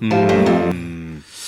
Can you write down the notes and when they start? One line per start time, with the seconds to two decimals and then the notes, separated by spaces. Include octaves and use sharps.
0.11 F3 G3
0.22 A3
0.29 G2
0.35 A#3
0.46 F2 C4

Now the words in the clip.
うん。